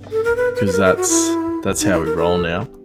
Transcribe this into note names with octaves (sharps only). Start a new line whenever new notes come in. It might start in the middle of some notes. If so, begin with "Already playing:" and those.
A4
A#4
B4
B4
B4
A#4
A#4
F#4
E4
D#4
E4
A#4
A4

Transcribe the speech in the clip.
because that's that's how we roll now.